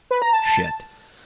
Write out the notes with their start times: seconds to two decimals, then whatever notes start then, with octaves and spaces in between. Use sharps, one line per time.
0.11 B4
0.22 A#5
0.33 A5
0.44 A5